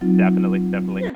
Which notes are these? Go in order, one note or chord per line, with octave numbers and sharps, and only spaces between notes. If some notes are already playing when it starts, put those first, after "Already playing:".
F#3 C4 D#4 F4